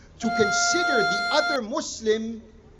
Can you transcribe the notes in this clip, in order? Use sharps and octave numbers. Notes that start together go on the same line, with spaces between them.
F5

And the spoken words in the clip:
to consider the other Muslim